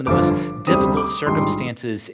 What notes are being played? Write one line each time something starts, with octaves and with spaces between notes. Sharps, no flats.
G1 G2 D3 F3 D6
D2 C3 G3 C4 D#6
D6
A#1 G#2 D#3 G3 C6